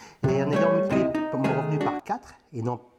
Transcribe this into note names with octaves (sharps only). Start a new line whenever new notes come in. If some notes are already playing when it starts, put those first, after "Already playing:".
C3 F#3
G3 A3 C#5
D2 C3 E4 D#5
D#4
D#3 G#3 A3 G#4
D4 F#4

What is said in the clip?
en ayant multiplié mon revenu par 4 et non